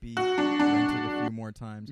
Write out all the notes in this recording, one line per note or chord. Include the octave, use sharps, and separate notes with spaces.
F#4
D4
D4